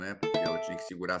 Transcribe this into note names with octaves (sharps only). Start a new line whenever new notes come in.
A4
E5
D6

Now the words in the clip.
né? Porque ela tinha que segurar